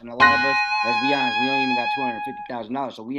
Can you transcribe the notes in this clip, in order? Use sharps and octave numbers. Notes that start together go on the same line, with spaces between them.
G#5 C6 F#6 A#6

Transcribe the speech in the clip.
And a lot of us, let's be honest, we don't even got $250,000, so we